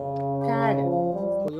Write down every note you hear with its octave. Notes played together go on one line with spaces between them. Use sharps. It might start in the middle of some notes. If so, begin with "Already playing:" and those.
Already playing: C#3
F3
G3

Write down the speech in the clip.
cara, foi